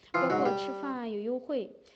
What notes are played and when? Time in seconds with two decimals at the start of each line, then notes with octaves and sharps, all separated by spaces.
0.14 E3 F3 F4
0.30 G#2 F#3 F#4
0.45 G3 G4